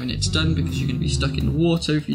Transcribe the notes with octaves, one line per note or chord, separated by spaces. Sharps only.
G1
F2 F#3
F3
C3
E3
C3 E3
D2 F3
D2
C3
D2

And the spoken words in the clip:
and it's done because you're going to be stuck in the water if you